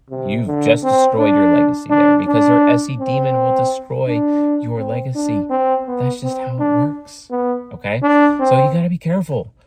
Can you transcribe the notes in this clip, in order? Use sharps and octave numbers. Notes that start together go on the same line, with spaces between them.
C3
D3
C4
D4
D4
D4
C4
D4
C4
D4
C4
B3
C4
D4
B3
D4
C4